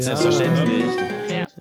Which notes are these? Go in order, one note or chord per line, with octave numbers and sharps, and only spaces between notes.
F4
E3
B3
F#4
G5
G#3
F3